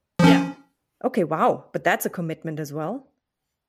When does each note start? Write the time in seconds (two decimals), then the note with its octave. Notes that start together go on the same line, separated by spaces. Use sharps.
0.19 F3 C#4